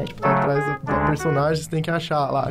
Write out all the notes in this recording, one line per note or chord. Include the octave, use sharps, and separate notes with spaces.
C#3 F#3 A3 A4
G#4
D2 D3 G#3 D4
F#4